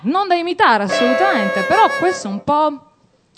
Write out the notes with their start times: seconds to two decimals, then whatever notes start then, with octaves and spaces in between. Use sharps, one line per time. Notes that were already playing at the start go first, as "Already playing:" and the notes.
0.89 G2 C4 C#5 E5